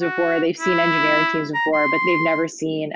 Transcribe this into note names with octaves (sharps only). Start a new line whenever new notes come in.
F#4
E4
A#5
C6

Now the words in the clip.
before, they've seen engineering teams before, but they've never seen